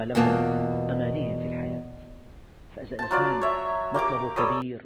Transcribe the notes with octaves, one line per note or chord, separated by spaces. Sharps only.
E2 B2 A#3 F4 A5
C5 A5
F#3 F4 D5
C#5 E5
A#3 G4 A#5 D6
G3 A4 C#5 D#6